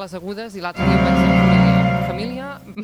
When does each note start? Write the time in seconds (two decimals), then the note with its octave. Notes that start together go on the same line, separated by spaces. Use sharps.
0.78 D2 C3 F#3 G3 F5